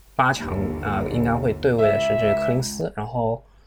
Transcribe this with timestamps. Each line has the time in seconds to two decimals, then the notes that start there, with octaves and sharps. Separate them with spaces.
0.39 G1 D#2
1.78 C#2 E5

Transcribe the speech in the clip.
八强啊，应该会对位的是这个柯林斯，然后